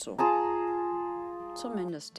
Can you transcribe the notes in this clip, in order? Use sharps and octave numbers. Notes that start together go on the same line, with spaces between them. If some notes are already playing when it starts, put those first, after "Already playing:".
F4 G#4 A5 A#5